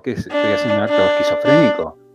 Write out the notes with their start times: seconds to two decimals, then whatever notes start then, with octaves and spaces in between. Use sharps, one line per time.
0.31 D4
0.89 D4
1.45 D4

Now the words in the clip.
¿Que estoy haciendo un acto esquizofrénico?